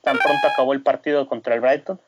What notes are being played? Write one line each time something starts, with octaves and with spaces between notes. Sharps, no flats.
D5
A#4
G5
G#5